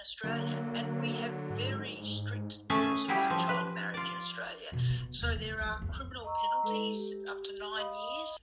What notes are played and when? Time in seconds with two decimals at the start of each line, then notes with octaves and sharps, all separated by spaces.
0.24 D3 F#3 A#3
1.50 G#2
2.70 A3 C#4 G#4 E5 A5
3.08 F#3 G3 E4 G4 G#4
3.30 F3
3.49 B4
3.94 F4 D5
4.72 F2 B2
4.90 B3
5.19 D#2 C3
5.35 D2 E3
5.61 C2 E3
5.82 F2 B3
6.24 D#5 A#5 C#6 E6
6.63 G#3 A4 B4
6.92 G4
7.77 D#5 F5 B5 D#6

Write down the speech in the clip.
Australia. And we have very strict laws about child marriage in Australia. So there are criminal penalties up to nine years